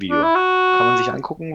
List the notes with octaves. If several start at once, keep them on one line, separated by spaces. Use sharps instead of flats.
D4
E4
F#4